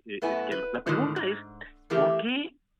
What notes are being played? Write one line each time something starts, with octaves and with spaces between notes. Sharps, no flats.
F#2 A3 B3 E4 G#5
B4
A2 D3 D#3 G#3
G#2
E3 A3 C4 G4 A#4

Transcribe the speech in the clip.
esquemas. La pregunta es, ¿por qué